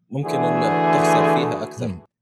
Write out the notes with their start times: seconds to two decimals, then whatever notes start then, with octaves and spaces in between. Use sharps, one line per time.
0.24 D3 E3 A3 F#4 G#4